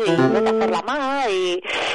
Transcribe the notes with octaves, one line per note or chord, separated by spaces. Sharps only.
E3
C3
A3